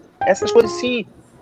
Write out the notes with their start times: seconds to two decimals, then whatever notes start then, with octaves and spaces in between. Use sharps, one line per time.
0.21 G5
0.42 G#4
0.64 F4